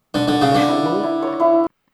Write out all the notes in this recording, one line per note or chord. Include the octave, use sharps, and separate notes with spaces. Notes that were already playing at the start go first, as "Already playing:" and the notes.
D3 D5
D3
D5
C#3
D3 D5
E4
B4
E4
C#5
E4